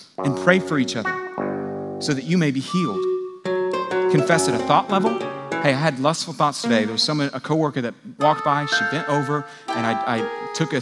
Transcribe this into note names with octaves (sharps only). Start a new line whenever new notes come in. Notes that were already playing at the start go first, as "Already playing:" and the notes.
F#2
F#4
G1
D6
F#4
F#3
C5
F#3
E5
F#2
C4
D2
G4
C#3
E3
A#3
A4 D#6
F5 G6
E4 G4 G5 A5
G#4 A#4